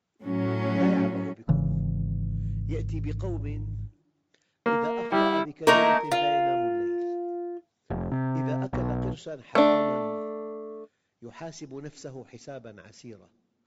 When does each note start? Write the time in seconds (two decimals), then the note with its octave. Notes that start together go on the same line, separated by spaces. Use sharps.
0.24 A2 F#3 C#4
1.49 G#1 C#3 E3
4.66 A#3
5.12 G3 E4
5.67 A3 A#3 D#4 A#4
6.12 F4
7.90 F1
8.12 C3
8.73 B1
9.55 A3 D4